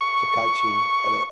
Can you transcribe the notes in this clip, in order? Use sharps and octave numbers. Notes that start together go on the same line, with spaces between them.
C#6